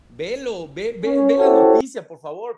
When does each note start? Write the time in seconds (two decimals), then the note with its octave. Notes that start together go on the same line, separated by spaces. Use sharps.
1.04 C#4
1.37 E4 F#4 G4 A4 C5 C#5